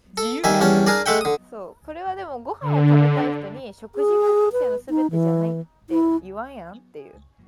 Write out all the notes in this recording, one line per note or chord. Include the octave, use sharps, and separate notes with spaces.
A4
D#3 G3 E5 G#5
E2 G3 C#4 A5
D4 G#4 A#4 D5
G#3 A3 E5 F#5 G5
D3 D#6
D3
G#4
B4
D#4
E3
E4